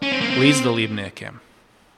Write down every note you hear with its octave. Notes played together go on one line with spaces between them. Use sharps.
C#4
C4
A#3
C4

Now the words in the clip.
līdzdalībniekiem.